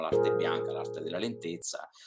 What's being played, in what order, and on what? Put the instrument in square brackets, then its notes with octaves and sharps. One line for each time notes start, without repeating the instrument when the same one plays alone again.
[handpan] A#2 G3 F4 G#4 A#4 C5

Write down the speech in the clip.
l'arte bianca, l'arte della lentezza,